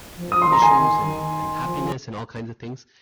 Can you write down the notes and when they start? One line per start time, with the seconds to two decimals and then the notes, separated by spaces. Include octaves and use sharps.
0.17 F3
0.32 F3 D#6
0.42 C6
0.47 D#3
0.52 A#5
0.62 G#5 C6
0.76 D#3
1.02 D#3
1.65 F3